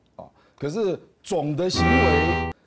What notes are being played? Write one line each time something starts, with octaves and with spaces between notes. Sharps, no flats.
E2 G4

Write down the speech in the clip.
啊。可是总的行为